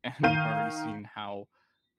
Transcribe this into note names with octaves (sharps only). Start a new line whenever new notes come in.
D#3 F5 G6 D#7